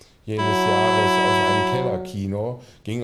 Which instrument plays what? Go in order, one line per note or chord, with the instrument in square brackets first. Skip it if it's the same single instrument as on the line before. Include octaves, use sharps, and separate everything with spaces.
[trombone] F#3 [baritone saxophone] E4